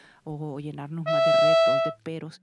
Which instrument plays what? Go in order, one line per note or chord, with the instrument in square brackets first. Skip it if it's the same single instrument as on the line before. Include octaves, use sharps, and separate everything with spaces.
[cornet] E5